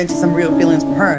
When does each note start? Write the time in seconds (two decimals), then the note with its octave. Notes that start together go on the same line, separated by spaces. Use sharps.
0.09 D3 D4 E4
0.28 D3
0.48 D3 C#4 D#4
0.67 D3
0.86 C4 D4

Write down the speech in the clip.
into some real feelings from her.